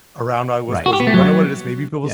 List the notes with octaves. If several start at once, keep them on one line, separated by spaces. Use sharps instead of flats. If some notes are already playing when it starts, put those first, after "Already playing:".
F#4
G4
B3
A3
F#3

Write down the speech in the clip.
around i was Right, poisoned we don't know what it is. Maybe people Yeah.